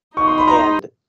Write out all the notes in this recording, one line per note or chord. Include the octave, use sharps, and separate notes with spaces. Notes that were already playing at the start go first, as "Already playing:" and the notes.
D#4 C#6
C6
B5
A#5 C6